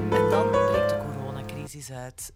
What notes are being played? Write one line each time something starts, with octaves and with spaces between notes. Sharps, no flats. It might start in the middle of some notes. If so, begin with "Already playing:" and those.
Already playing: G#2 F3 A3
A4 B4
A#4 C5
B4 C#5
C5 D5